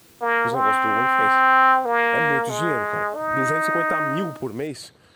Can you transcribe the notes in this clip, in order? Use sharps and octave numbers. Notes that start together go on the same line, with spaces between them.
A#3
C4
A#3
G#3
D#4